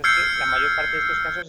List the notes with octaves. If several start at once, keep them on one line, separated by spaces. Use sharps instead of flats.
E6 F6 G6 G#6 C7 C#7